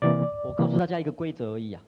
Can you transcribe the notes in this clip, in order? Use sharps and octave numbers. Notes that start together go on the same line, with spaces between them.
C3 E3 A#3 D5
C3 E3 A#3